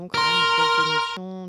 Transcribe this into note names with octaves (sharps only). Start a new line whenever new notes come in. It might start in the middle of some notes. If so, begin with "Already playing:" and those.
A#4 C6 F6